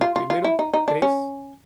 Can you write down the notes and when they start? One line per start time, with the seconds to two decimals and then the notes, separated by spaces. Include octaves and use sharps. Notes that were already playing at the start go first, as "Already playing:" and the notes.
0.01 F4
0.16 F4
0.30 F4
0.44 E4
0.59 D#4
0.74 D#4
0.88 D4
1.02 C#4